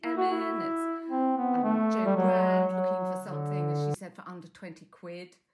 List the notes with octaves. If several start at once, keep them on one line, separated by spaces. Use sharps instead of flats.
E4
F#4
E4
C4
B3
A3
G3
F#3
F#3
D3